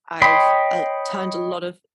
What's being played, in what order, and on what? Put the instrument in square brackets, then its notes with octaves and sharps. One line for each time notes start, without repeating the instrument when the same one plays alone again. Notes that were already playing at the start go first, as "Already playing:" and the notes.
[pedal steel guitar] C#5 D#5 G5 B5 C6